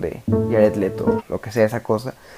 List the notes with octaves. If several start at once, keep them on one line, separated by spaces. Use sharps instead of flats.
A2 A3
A3 A#4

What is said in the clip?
de Jared Leto, lo que sea esa cosa,